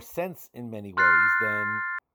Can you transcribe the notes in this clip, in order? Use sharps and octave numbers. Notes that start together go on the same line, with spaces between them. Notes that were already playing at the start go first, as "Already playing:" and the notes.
C6 F6 F#6 A6 C7